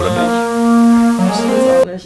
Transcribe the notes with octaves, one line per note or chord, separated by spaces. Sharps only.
A#3
F#3
G#3
A#3
C4